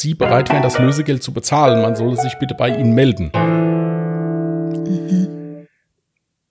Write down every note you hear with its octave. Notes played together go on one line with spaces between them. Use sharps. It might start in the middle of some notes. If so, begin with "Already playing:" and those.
B2 F#3 G#3 F5
B3 D#4 F#4 E5 G5 A5
A#4 B4 D5 D#5
D4 A#4 C5 E5
G#4 D#5
A4 F#5
G#4 E5
D3 E3 F3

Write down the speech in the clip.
sie bereit wären, das Lösegeld zu bezahlen. Man solle sich bitte bei ihnen melden. Mhm